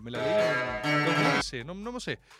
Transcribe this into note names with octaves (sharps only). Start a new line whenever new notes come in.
G#2
B2
D3
E3
D3
C#3 E3